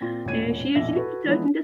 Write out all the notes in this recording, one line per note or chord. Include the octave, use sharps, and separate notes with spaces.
A#2 C4 F4
E1 A1 A#2 C#5 G#6 D#7
A#1 F2 B2 E5 A#6
F#4 A4 B4
E3 F3 G#3 B3 D4 E4